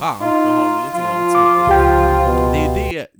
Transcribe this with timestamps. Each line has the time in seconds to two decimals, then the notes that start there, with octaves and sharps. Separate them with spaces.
0.21 D#4 F4
0.95 F3 F4
1.35 D6
1.67 C#2 G4 G5
2.22 B2